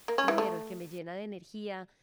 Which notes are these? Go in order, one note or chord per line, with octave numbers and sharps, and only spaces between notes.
A#3
C#4
E3
A3